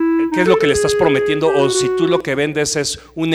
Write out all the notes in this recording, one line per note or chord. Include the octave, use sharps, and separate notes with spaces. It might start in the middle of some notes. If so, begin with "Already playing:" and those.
Already playing: E4
D#4
A4
A4
G#4
G4
F#4
F#4